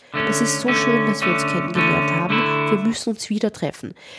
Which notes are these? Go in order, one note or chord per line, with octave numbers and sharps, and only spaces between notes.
D3 A3 C#4
D3 A3 C#4
D3 A3 C#4
D3 A3 C#4
D3 A3 E4